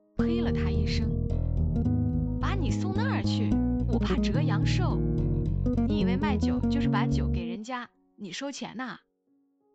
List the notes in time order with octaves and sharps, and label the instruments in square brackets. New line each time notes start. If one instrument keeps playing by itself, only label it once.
[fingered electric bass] E1 A#3
D#2
E1
E1
E1
D#2
A#3
G#2 B3
G#1
G#1
G#2
G#2
G#2
A#1 B3
A#1
A#3
G#3
A#2 F#3
G#3
A#2 D#3
A#1
A#2
F#1
F#1
B3
F#1 A#3
G#3
F#1 F#3
G#3
E2
B3
F#1
A#3
C#3
C#2